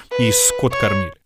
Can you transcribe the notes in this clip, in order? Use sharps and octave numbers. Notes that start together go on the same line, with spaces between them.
B4
C#5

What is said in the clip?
и скот кормили.